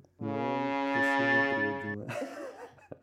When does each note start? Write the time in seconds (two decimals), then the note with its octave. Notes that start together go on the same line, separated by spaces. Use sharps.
0.21 C#3
0.94 A6